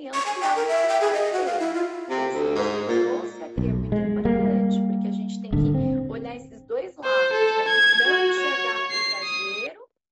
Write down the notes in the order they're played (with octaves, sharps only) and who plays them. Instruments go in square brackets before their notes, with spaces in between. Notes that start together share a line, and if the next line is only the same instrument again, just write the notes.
[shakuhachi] C#6
G#5
G5
A#4
E5
G5
G#4
D#5
F#4
F5
E4
F4
[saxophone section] C3
D2
G#2
A#2
[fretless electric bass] B1
G#3
G3 A#3
D#1 G#1 D3
C4
[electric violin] C5
A4
G#6
F#4
C#5
C7
D#6